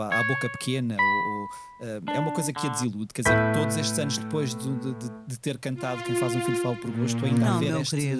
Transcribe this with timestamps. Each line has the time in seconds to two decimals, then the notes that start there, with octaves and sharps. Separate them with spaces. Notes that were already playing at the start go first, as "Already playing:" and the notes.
0.12 C#5
0.99 B5
2.08 D4
2.56 D3
3.25 A2 A3 B3 B4 G6 B6
5.74 F4
6.84 A#2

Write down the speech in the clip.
à, à boca pequena ou, ou uh, é uma coisa que a desilude, quer dizer, todos estes anos depois de, de, de ter cantado Quem Faz um Filho Fala por Gosto, ainda não, haver este,